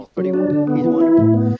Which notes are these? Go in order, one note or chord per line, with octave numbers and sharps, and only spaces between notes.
F#3
D4
D3
B3
E3
E4
A2
B3